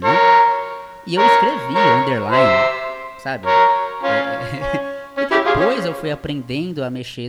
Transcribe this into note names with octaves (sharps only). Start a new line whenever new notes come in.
A#4 C#5
A#4 C#5
A#4 C#5
C5 E5
A#4 C#5
C#4 F4
C#4
C#4
E4 G4
F4 G#4
C#4